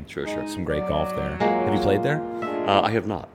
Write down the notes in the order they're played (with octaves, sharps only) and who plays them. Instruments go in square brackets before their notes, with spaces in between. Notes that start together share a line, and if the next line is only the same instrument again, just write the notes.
[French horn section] G#3 D#4
[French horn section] F#3 [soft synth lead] D5
[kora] G#3 A#3 [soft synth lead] F4
[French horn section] G#3 A3 D4 [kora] E5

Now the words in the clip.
Mm-hmm. Sure, sure. Some great golf there. Yeah, Have you played there? Uh, I have not.